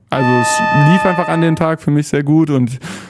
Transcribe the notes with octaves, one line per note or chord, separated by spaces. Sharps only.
D#5 A5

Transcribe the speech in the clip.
Also es lief einfach an dem Tag für mich sehr gut und